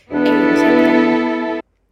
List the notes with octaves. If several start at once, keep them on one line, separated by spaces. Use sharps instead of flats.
E2 B2 B3 D4 E4 A4